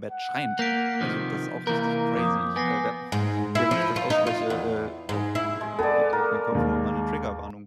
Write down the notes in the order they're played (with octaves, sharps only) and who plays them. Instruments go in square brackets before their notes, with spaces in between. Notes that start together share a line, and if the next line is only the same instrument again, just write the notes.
[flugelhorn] F#5
[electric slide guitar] A#3 [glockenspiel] G6 B6 D7
[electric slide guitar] C3 D#3 F3
[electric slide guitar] C3 E3 A#4 [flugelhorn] A#3 [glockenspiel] G6
[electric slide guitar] F2 [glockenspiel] D6 D#6
[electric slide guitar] B3 [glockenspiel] G#5 A#6 C7
[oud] G#2
E4
F3
F4
D#4
F4
E2
G#2
E4
[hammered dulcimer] G#3
[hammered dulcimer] B3 D5 [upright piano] A4
[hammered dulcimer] A#3 A#4
[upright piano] D#2 G#3